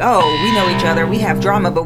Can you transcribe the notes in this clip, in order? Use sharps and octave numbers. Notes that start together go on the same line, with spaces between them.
C2 B5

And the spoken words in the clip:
oh, we know each other. We have drama, but